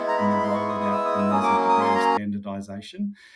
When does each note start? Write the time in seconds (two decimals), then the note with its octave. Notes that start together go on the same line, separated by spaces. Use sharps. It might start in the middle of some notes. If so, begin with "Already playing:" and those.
Already playing: G#3 B3 E4
0.08 A#5
0.17 B5
0.30 B5
0.42 C6
0.55 C#6
0.68 D#6
0.81 D#6
0.93 E6
1.06 D#6
1.18 E6
1.31 F#3 A#3 C#4 D#6
1.43 D6
1.69 D#6
1.81 C6
1.94 A#5